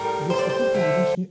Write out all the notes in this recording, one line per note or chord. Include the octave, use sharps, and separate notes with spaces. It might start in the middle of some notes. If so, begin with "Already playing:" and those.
Already playing: A2 G3 A#4
C5
D5
C5
D3 A3